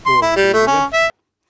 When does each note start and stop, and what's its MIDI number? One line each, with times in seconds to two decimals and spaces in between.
0.06 0.20 84
0.22 0.31 64
0.36 0.50 55
0.53 0.64 57
0.67 0.84 61
0.93 1.05 76